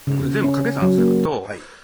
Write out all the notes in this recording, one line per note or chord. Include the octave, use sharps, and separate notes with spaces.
C#3
C#4
F#3
A#3